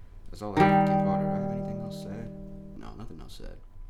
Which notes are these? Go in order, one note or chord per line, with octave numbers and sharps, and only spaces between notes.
D#3 G3